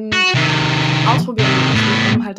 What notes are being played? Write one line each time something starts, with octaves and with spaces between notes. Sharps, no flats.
F#4
C3 D#3
C3 D#3
A2 B3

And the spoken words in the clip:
mm, ausprobieren möchten, um halt